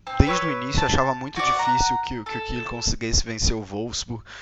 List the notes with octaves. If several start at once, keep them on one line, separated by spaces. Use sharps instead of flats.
C4
B4 C#5 E6
A5
F#4 D5
F#5 A#5
A4